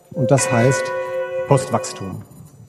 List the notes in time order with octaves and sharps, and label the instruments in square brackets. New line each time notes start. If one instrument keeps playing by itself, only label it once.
[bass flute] C5
[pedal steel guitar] F#4 B4 [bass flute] C5